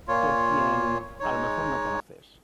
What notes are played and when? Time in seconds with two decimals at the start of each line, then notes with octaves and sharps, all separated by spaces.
0.08 A#2 A#3 F4 C#5
1.20 G#3 D#4 C#5